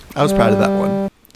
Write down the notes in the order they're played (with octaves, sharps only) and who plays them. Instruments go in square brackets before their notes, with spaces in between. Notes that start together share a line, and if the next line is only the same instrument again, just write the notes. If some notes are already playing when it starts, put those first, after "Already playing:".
[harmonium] G3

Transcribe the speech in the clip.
I was proud of that one.